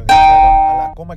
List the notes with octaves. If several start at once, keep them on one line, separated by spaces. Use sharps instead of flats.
D#4 G5